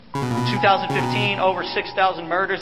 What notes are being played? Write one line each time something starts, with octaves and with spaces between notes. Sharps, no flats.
C#3 B5
B2
A#2
B5
B2
G#5
G5
C#3
B2 A#5